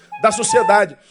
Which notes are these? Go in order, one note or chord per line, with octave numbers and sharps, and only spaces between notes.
G#5
G#5
A5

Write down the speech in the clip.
da sociedade,